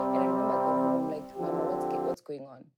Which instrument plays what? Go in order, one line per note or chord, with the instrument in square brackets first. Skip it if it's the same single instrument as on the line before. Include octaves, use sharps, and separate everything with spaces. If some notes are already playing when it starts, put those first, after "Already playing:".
Already playing: [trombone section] C3 G3 C4
D3 F3 C4 G4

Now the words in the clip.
And I remember I got home. I'm like, Mama, what's what's going on?